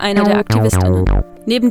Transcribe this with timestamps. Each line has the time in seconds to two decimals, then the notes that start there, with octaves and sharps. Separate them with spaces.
0.16 G#3
0.50 A2
0.73 F#2
1.06 G1